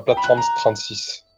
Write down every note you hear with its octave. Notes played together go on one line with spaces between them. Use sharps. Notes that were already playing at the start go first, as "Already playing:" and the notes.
G5
B5
F#6
G#5
A#5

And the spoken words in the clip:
plateforme 36,